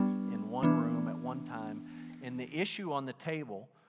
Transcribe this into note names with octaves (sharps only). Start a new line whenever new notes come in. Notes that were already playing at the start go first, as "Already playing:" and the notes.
Already playing: G3 B3 D4
E3 B3 D4